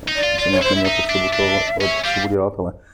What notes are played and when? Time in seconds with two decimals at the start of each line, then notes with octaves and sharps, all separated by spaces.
0.08 D#4
0.15 D5
0.23 F4
0.40 F4 D5
0.52 C#5
0.63 E4 C5
0.74 E5
0.86 D#4
1.10 D4
1.33 D4
1.81 C#4 E5
2.04 G3 F5